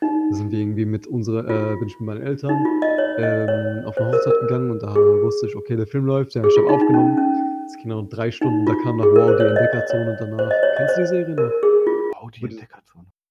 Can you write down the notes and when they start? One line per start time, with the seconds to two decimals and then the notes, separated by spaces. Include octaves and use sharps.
0.02 D#4
1.50 F4
2.49 D#4
2.65 F4
2.82 D#5
2.98 C#5
3.23 D#5
3.48 C#5
3.97 C5
4.13 A#4
4.30 A#4
4.96 G#4
6.44 G#4
6.57 F4
6.69 D#4
6.81 D#4
6.94 C#4
7.17 C#4
8.41 D#4
8.67 F4
9.03 G#4
9.16 A#4
9.28 C5
9.40 C#5
9.56 D#5
9.73 D#5
9.90 C#5
10.39 C5
10.51 D#5
10.63 C#5
10.76 D#5
10.88 C5
11.38 A#4
11.63 G#4
11.87 F4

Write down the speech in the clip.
Da sind wir irgendwie mit unserer, äh, bin ich mit meinen Eltern ähm, auf eine Hochzeit gegangen und da wusste ich, okay, der Film läuft, ja, ich habe aufgenommen. Es ging noch drei Stunden, da kam nach Wow die Entdeckerzone und danach. Kennst du die Serie noch? Wow, die Entdeckerzone.